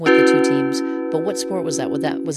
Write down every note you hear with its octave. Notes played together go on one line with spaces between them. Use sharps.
C#4 E4 F#4 B4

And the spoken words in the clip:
with the two teams. But what sport was that? Was that was